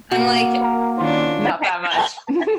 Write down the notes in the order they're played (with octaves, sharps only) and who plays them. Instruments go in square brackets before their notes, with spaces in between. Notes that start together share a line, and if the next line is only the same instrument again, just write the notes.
[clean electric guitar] B2 [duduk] A#3 [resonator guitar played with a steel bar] F#4
[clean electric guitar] A#4 B4
[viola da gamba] D#3 C#4 D4 [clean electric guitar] F4 C5